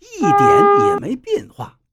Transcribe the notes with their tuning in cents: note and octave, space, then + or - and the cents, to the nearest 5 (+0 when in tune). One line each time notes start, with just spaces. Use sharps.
G#4 -45